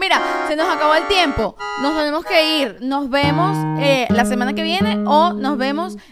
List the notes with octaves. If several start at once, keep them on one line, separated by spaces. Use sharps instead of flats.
C#4 D#4 F4 F#4 G5 C6
D4 G4 A4 F5 C#6
G#4 B5 F6
B4 D#5 G#5
D#3
G#3
G#3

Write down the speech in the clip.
Mira, se nos acabó el tiempo. Nos tenemos que ir. Nos vemos eh, la semana que viene o nos vemos